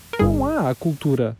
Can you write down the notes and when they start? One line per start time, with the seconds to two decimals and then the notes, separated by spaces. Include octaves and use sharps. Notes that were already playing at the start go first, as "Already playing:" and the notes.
0.13 A#4
0.19 G1 G2 G3 G#4